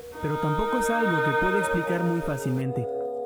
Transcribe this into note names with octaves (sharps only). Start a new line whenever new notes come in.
D#4 A#4